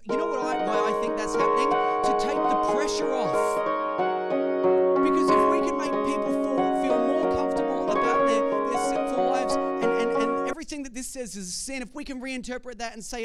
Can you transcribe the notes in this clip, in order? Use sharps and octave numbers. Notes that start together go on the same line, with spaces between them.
G#3 A#4
D#4
F#5
D#5
C#5
G#3 A#4
D#4
A#4
G#3 C#5
D#4 F#5
G#3 F#5
D#4 D#5
F#5
D#5
G#3 G#4
D#4 A#4
C#5
G#3 A#4
D#5
D#4 C#5
F#3 F#5
C#4 D#5
F#3
C#4
G#3 C#5
C#4
C#5
G#3 D#5
C#4 D#5
F#3 F#5
A#3 D#4 D#5
F#3 A#4
A#3 D#4
G#3 D#5
C#5
A#4
C#5
C#4
G#3
F#5
C#4
D#5
F#3 F#5
C#4 D#5
F#3 A#4
C#4